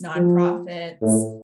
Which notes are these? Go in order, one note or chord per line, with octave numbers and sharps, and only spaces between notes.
F3
A2